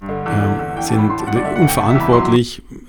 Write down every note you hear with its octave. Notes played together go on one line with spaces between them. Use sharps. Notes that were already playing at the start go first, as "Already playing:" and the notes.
Already playing: G2
D3
E2
D3
E2
E3 G5
A5
A2
B5
E3 C6
A5
G2 F#5
D5
D3 E5
F#5
D2
G5
C3 A5
E5
E2 B5
F#3 C6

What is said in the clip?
ähm, sind unverantwortlich,